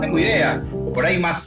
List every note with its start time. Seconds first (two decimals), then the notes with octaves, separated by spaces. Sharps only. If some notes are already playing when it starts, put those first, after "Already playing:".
Already playing: D#3 A#3 C#4
0.13 C3
0.33 D#3 A#3 C#4
0.53 C2
0.72 C3 G3
0.92 C2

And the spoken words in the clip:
tengo idea. O por ahí más